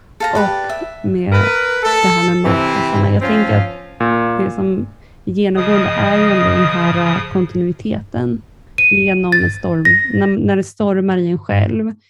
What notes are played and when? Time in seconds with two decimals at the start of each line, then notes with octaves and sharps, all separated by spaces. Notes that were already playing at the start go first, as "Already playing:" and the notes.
0.20 A4 F5 A#5
0.35 G4 B4 D5
0.69 E5
1.32 A#4 B4
1.83 A4
2.45 C3 E3 C4 E4
3.21 F3 C4 C#4 F4
4.00 A#2
5.57 C#3 F3 D#5 D#6
8.78 D#7
9.32 A6
9.85 A#6